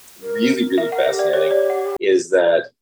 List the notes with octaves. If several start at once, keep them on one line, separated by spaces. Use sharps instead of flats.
A#4
A#4 E5
A#4 F#5
G4 A#4 E5
D5
G4 C#5
D5
F#5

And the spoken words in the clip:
really, really fascinating is that